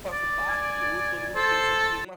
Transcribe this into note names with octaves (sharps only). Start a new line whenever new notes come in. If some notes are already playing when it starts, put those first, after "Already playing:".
D5
G#5
A4 C5